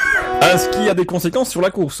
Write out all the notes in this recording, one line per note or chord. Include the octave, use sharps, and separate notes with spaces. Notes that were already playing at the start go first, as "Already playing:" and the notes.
B3 E4 F#4